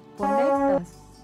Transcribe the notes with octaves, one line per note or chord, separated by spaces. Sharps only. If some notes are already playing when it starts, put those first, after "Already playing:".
C#4